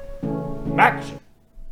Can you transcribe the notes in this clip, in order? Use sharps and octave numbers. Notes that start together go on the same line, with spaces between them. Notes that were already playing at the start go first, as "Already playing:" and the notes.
Already playing: C#5
C#3 E3 A3 C#4
C#3 E3 A3 C#4